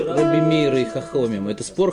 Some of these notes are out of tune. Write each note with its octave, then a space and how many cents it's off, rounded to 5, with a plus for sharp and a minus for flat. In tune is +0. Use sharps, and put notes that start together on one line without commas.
E4 +20